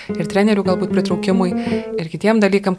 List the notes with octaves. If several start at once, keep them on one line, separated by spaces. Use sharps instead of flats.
G#3
G3
G#3
G3
G#3
A#3
A#3
A#3
A3